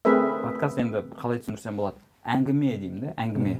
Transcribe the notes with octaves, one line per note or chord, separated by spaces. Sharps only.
A3 C4 G#4 A#4 B4 E5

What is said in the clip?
Подкаст енді қалай түсіндірсем болады. Әңгіме деймін да әңгіме.